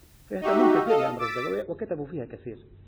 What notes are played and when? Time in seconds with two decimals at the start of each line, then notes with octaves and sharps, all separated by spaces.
0.41 D#4 F#4 G4 E5
0.85 A4 D#5 F5
1.19 D6 E6 A6 B6 D7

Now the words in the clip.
فيهتمون كثير لأمر الزكاة وكتبوا فيها كثير.